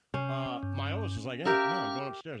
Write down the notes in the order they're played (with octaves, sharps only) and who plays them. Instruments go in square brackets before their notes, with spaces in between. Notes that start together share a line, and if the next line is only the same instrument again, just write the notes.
[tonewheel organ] C3 [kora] C#4
[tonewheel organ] G2
[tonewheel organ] C#4 F5 [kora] G4 A#4 E5